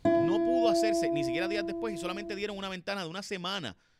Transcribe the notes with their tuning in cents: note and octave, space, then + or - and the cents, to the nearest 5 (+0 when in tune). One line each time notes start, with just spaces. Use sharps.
E4 +35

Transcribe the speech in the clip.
no pudo hacerse, ni siquiera días después, y solamente dieron una ventana de una semana